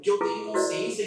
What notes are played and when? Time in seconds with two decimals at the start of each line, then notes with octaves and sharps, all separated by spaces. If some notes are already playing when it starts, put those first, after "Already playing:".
0.21 E4 F4 G#4 A4 B4 A#5
0.54 E4 F#4 A#4 C5 D5 D#5